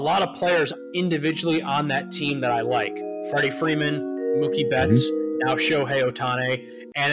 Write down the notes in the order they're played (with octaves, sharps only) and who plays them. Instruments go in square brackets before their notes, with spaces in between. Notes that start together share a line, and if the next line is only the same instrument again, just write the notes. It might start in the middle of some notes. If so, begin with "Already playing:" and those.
Already playing: [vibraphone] A#3
C#4
B4
F4
F#3
A#3
F#3
F4
D#4
G#4
F#5
D#5
C#4
F#4
C#4
A#4
G#3
D#4
B4
F#4
A#3
F4
A#3
B4